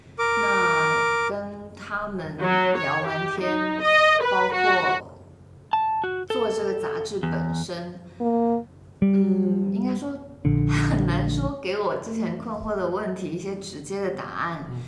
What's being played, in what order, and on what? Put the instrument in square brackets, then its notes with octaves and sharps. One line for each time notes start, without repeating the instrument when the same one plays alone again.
[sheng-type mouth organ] A#4 D6
[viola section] F#3
C#5
G4
D#4
D#5
B4
F#4
[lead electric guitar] A5
F#4
A4
E2
[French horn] A#3
[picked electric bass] G3
A#1 D3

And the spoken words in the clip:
那跟他们聊完天，包括做这个杂志本身，嗯，应该说很难说给我之前困惑的问题一些直接的答案。